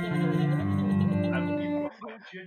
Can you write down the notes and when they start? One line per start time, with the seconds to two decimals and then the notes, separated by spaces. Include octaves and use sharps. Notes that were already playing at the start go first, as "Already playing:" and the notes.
Already playing: F3
0.11 D3
0.35 D3
0.60 G2
0.84 F3
1.08 D4
1.33 D4
1.58 D4